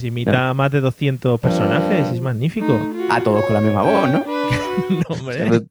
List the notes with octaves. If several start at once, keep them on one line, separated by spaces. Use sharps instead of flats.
G2 F3 A#3 D5
A3 D#4
F4 F#4
C#5
C#4 G5
D4 B4
F#4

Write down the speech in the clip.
si imita a más de 200 personajes, es magnífico. A todos con la misma voz, ¿no? No, O sea, hombre.